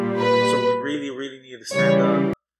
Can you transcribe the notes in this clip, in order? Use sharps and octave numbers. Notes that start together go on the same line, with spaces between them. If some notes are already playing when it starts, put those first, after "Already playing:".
Already playing: A#2 G3
B4
C#3 E3 G3 C#5